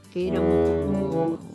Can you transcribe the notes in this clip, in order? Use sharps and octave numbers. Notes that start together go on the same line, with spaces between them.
E2
G3
E3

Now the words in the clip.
que éramos como